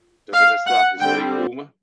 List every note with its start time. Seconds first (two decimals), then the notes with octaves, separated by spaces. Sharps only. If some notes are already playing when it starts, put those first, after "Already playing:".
0.34 F5
0.67 F#5
1.00 D3 G3 C4 G5